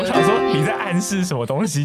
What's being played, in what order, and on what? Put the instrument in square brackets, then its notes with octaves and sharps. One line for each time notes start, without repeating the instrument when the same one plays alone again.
[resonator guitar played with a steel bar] C4 F4 G4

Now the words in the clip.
我想说你在暗示什么东西？